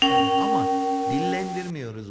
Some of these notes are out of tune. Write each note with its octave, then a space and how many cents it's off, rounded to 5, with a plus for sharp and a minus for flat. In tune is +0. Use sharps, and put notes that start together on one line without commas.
C#4 +0 A#4 +0 G5 -30